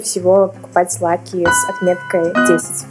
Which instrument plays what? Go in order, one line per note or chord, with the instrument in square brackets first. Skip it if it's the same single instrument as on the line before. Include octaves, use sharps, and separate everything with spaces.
[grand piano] B5 F#6
[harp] B3 F4 [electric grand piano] D#5 D#6 F#6